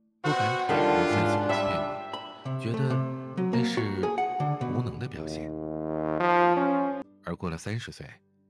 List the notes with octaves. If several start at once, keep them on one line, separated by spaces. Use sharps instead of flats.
B2 C4 F#4
F#2 D3 D#3 G3 D4 F4
G#2
G3 E5
B5
C3
A3
C3
F#3
A#3
F#4
G#4
F#5
D3
B2
D#2
F3
C#4